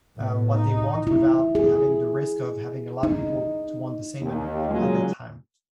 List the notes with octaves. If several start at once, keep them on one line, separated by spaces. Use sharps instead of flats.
A2 B3
D#4
E4
G#4
D#4
D#2
A#2 C#3 F#3 G#3